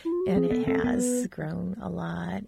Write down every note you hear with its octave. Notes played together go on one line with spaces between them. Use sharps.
E4
F4
F#4
G4
C4 G#4
B3 A4
C4 A4
B3 A#4
B4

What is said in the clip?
and it has grown a lot.